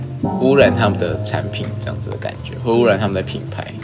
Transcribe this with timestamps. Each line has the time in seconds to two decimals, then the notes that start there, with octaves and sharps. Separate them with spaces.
0.23 F#3 G3 A3
0.61 G2 A#2 F#3 B3
1.10 G#2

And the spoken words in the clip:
污染他们的产品这样子的感觉，会污染他们的品牌。